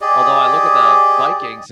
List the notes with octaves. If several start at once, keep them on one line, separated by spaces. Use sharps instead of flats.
G4 G#4 D5 D#5